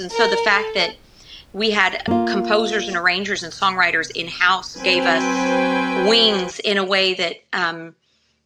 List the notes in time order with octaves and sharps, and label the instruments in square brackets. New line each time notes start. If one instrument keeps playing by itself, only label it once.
[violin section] A#4
A4
[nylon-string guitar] A#3 F4
[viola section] F#3 C4 B4 C5 G5 G#5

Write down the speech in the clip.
And so the fact that we had composers and arrangers and songwriters in house gave us wings in a way that um,